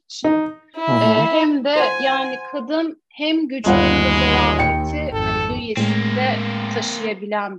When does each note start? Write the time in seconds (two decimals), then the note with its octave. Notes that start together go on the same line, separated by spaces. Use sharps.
0.24 D#4
0.77 E4
1.76 C5 F#5 G#5
3.66 G1 D#2 G#3 F5 F#5
4.59 G5 C#7
5.13 G#1 F2 A4
5.77 A2 G#3 A#3 C4